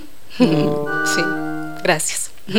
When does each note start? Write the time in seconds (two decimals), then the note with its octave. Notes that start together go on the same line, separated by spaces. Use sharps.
0.42 D3
0.86 D#3 G4 F#6
1.36 F5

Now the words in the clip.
Mm. Sí, gracias.